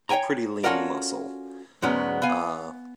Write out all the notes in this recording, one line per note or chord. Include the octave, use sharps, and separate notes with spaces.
C#5 E5 G5 G#5 A#5
C#4 F4 F#4 A4 A#4 D5
D2 G#2 F#3 G#3 B3 C#4
B3 F5 G#5